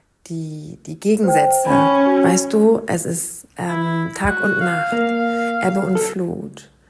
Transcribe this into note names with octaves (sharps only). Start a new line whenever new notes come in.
C5 G5
C#4 B5
F#4
E4
F#4
F5
A#3
A4